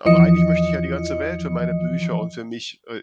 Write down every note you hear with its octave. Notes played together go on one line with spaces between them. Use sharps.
E2 E3 F3 D#5 C#7